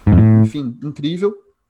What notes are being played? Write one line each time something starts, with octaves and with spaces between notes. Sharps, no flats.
G#2
F2
A2